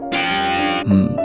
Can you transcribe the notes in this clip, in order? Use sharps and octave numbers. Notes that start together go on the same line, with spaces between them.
F4 G5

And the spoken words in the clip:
嗯，